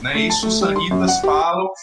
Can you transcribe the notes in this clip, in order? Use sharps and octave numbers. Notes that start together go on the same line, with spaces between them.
A3
A5
A3
G3
C6
F#2
F#5
G4